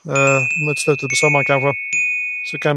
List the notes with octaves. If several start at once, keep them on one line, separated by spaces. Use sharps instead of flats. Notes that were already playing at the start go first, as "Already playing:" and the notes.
D#7
E7
D#7
E7
C#7
D#7
D#7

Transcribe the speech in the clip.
eh, mot slutet på sommaren kanske. Så kan